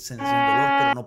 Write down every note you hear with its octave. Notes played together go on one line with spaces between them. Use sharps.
C#4